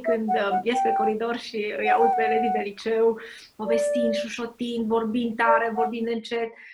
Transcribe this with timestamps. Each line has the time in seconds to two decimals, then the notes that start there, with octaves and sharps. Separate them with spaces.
0.06 E5
0.29 F#5
0.51 F#5
0.73 G5
1.86 F#5
1.99 G5
2.13 F#5
3.67 D5
5.46 D5
5.76 F#5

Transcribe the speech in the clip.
Când uh, ies pe coridor și îi aud pe elevii de liceu povestind, șușotind, vorbind tare, vorbind încet.